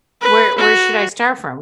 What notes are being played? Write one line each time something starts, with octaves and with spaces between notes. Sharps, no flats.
B4
F#4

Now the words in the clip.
Where where should I start from?